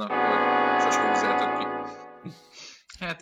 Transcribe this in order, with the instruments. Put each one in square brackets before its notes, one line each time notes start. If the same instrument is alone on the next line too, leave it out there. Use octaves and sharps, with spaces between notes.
[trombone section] A1 B3 C4 D4 F#4 G#4